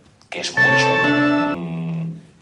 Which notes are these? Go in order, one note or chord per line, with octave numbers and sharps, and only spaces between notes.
C3 A4 C#5 A5 A6
D4 E5 E6